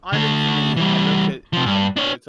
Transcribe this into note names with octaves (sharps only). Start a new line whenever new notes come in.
D3 A3
E3 G3
C3 F3
G2
D4 C#5